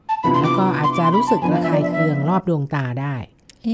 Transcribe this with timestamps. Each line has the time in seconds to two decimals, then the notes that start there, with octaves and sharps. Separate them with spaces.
0.08 A5
0.23 C3 E3 B3 D4 F4 B5
0.34 C6
0.43 D6
0.83 C6
0.93 D6
1.03 C6
1.13 B5
1.27 A5
1.42 F3 B3 D4 F4 G#5
1.52 F5
1.62 E5
1.72 D5
1.81 E5
1.92 E5